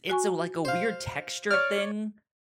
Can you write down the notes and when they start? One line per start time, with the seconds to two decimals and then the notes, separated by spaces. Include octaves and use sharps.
0.10 F#4 G#5 C#6
0.65 C5 F5
1.51 C#5 D5 F6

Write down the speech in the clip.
it's a like a weird texture thing